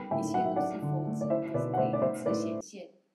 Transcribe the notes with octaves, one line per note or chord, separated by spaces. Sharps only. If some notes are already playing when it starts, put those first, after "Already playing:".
Already playing: G3 B3 G5 B5
A2 E5 G5
F#3 F#5
E5
D4 D5 F#5
D3
A3
D5
E4 C5 E5
B2 B4 D5
F#5
A3 C5 E5
D5
B3 C5 E5
A2 B4 D5